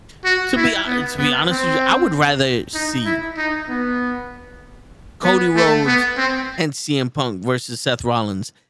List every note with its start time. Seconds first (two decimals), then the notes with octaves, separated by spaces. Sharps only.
0.25 F#4
0.56 E4
0.87 B3
1.19 B3
1.50 C4
2.74 D#4
3.05 E4
3.37 D#4
3.69 B3
5.24 B3
5.55 A3
5.86 B3
6.17 C4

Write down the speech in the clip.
To be to be honest with you, I would rather see Cody Rhodes and CM Punk versus Seth Rollins